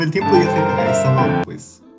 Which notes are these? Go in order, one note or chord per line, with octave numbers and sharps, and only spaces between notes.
G2 D3 A5
G5
C5
A#4
C5
F5
E5
F2 D3 G5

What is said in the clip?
el tiempo ya se ha estado pues